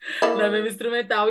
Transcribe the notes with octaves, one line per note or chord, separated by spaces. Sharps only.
A#3 E4 D5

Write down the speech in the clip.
na mesma instrumental.